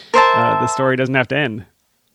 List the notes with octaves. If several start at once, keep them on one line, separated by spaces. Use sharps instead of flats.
A#4 C5 E5 A5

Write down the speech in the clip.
uh, the story doesn't have to end.